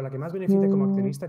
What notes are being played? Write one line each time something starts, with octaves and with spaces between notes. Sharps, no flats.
G3